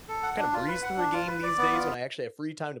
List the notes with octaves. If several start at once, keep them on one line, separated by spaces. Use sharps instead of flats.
A4
F#5
D4
F4
B4
F#5
D4
F4
B4
D5
B3
F4